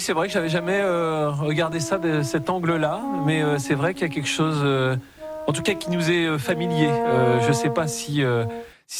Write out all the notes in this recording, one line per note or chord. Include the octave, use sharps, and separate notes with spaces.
D#4
E4
D#4
C#4
C#4
C#4
C#4
D#4
E4
D#4
A#3
A#3